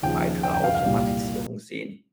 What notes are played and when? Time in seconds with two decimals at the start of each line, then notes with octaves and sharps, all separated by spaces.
0.03 D#2 C#3 F3 G5
0.43 G5
0.54 G5
0.64 F5
0.75 F5
0.85 C2 A#2 G3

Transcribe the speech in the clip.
weitere Automatisierung sehen.